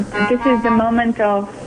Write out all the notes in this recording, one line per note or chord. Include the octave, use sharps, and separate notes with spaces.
G#3
A#3
A#3